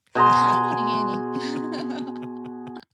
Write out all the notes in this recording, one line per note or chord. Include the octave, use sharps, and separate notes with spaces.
B2 G#4 A#5 C6